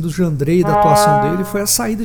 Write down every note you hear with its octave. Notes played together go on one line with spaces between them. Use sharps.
G#3